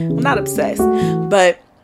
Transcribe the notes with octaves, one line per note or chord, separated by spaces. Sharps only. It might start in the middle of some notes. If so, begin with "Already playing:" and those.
Already playing: E3
C#3
C#4 G4
G#3
A3 F#4
E3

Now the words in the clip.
Well, not obsessed, but